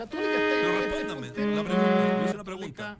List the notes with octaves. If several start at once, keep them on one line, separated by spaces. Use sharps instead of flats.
D#4 G#4
G#3
F#3 G#3